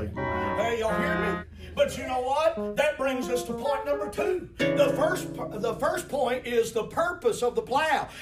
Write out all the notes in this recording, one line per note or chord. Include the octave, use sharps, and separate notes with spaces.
C#4 D#4 F#4 G5 A#5 B5
F3 G#3
G#3
F#6
C4
F4
A#3
A4
G#4
G#4
C#3 E3 D4 C#5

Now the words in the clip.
Again, yeah. Hey, y'all hearing me? But you know what? That brings us to point number two. The first, the first point is the purpose of the plow.